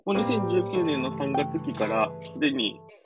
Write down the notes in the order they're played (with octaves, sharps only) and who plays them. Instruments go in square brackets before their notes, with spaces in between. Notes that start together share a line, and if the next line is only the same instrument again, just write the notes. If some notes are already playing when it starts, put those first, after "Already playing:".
[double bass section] A1 A2 [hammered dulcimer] G3 [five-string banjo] A#3 C4 B4
[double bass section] G2 C#3 E3 [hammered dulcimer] A3
[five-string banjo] G5
G#4 B4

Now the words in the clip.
もう2019年の3月期からすでに